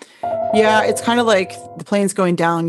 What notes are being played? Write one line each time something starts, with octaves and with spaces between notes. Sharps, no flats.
F5
E5
F5
E5
F5
B4
C5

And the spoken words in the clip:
yeah, it's kind of like the plane's going down.